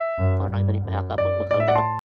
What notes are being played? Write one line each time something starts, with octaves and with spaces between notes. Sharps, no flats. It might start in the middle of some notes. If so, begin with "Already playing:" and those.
Already playing: E5
F#2
G2
F#2
F#2 D5
A2 D5
E5
D5 F#5
A5 C6